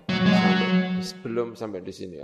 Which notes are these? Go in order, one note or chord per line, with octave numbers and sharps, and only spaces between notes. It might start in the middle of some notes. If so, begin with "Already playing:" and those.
F#3
G#3
F#3